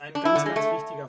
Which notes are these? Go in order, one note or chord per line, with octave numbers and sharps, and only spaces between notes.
D4
E4
D3
G#3
A3